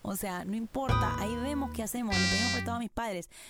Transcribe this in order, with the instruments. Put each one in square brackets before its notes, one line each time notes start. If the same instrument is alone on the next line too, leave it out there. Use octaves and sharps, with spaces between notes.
[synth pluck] G#1 A2 [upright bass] D#2 [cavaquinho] B4 G5 D#6
[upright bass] F#2 [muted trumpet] G4 [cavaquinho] C5 F5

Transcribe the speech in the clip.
O sea, no importa, ahí vemos qué hacemos. Le pedimos prestado a mis padres,